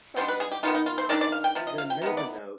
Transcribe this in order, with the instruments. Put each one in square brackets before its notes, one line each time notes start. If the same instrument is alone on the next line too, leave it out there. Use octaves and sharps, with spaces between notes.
[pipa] B2 G3 B3 D4 C5
B4
G#4
G4
D#3 B3 D#4 F4
D#4
F4
C5
D#3 G#3 D4 D5
D5
F5
G5
C3 F3
D#5
F5
G5
C3 D#3 B3
D5